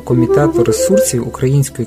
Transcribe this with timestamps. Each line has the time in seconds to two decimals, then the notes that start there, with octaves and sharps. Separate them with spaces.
0.11 F4
0.16 E4
0.28 G4
0.41 E4
0.53 F4
0.66 A4
0.78 C5
0.91 C5